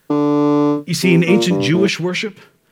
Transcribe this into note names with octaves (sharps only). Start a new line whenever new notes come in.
D3
C3
A#2
G2
A2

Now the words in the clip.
You see, in ancient Jewish worship,